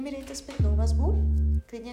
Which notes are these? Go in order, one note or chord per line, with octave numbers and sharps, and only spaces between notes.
D2